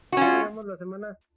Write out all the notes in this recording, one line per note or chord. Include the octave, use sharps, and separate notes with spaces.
C#4 F4 F#4